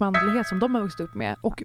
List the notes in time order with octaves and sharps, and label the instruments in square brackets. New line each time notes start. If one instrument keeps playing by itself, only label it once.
[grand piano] D#6 E6 G6 G#6 B6 C#7